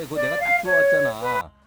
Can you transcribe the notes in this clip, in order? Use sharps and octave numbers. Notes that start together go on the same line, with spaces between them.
D5
F5
C#5
B4